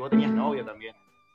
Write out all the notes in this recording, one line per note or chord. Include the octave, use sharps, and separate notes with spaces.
A3